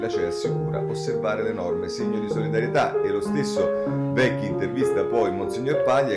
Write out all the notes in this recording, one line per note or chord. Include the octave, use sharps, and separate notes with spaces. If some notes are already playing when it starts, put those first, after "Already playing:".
Already playing: F4
G#4
D#3
G4
A#3
A#3
G#4
G#3
D#3
G3
G#4
G#3
C#5
C#3
C#3
F3
G#4
F4
G3
C#5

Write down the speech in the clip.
la CEA assicura osservare le norme segno di solidarietà e lo stesso Vecchi intervista poi Monsignor Paglia